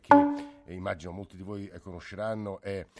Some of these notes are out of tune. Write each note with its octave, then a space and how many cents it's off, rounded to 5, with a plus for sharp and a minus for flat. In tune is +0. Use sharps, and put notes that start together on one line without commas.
D4 -35